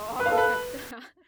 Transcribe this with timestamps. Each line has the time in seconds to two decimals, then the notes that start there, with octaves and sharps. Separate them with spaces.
0.20 B4
0.26 F5
0.32 A4
0.38 B4